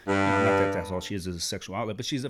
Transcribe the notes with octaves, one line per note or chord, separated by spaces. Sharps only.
G2